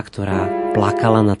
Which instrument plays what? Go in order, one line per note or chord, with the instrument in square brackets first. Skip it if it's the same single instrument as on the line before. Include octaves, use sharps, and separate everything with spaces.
[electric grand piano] G3 E4 [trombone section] G#3 F4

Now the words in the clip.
ktorá plakala nad